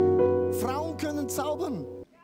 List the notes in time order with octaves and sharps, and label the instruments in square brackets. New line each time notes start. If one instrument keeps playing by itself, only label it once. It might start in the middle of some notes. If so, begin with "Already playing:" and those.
Already playing: [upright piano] F#2 D#3 F#3 A#3 F#4
B4